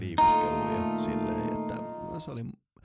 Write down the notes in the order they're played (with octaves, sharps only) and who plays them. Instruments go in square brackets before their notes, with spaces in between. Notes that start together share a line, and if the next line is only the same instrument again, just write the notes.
[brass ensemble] A#2 D#3 A3 [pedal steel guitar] D#4 F4 [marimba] A#5